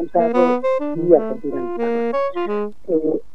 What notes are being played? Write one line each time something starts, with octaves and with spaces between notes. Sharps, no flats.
A#3
B3
C5
D4
D#3
A3
F4
A#3
C#5
F4
G#3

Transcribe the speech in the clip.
bizarro y Argentina bizarra. Eh,